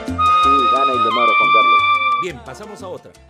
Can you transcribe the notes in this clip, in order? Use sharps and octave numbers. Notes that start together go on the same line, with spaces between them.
D#6
C6
D6